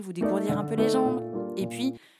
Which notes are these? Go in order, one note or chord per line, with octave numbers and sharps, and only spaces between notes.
A3 D#4 A4 D5
D3
A3 D#4 A4 D5
A#2
G3 A#3 D4 F4
A#2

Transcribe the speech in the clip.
vous dégourdir un peu les jambes. Et puis,